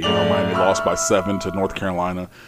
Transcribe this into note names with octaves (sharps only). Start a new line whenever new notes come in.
G#2 A3 D5 F7 F#7
E5 B5 C#6 E6 F6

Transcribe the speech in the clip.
You know, Miami lost by seven to North Carolina.